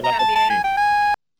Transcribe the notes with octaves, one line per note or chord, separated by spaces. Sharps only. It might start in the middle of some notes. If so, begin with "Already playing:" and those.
A#5
A5
A5
G#5
G5
G#5